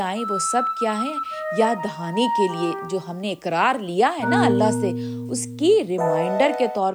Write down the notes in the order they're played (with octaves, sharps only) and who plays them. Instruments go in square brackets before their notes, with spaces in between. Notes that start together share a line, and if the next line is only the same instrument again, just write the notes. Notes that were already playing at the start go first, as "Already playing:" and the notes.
[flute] E6
D#5
A#5
A#5
G4
[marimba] A#2 B3 A#4 A#5 F#6
[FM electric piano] B4 D#5 E5 F#5 A5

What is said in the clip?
آئیں، وہ سب کیا ہیں؟ یاد دہانی کے لیے جو ہم نے اقرار لیا ہے نا اللہ سے، اس کی ریمائنڈر کے طور